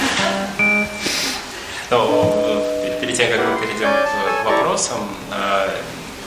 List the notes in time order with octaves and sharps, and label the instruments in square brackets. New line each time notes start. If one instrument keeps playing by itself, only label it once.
[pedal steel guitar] G3
[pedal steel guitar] G#3 [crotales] D7
[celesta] D4 B4 D#5
[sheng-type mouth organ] A#3 E4 F4 G4 B4 F#5
C6
C#4 C#5 D5 G#5 G6
A5
A4 C#5 G#5 E6
E4 G4 A4 D5 A#5 C#6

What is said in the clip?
Но перед тем, как мы перейдем к вопросам,